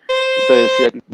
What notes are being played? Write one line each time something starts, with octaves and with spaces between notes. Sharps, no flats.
C5